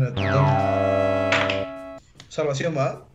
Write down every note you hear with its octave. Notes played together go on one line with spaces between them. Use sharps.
G2 C#4 E5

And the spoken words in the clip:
Salvación, ¿va?